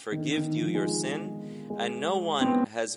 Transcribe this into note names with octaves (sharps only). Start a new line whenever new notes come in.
D#3
D3
D#3
F3
G#3
G#3
C4
B3